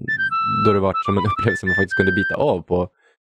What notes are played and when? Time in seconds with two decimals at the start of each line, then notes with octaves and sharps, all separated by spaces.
0.08 A6
0.18 G6
0.31 E6
0.94 E6
1.05 D6
1.16 B5
1.27 D6
1.37 E6
1.47 A6
1.67 A6
1.91 G6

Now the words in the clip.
då det var som en upplevelse man faktiskt kunde bita av på